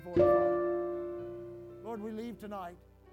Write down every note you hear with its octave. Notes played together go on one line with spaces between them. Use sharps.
F4 D5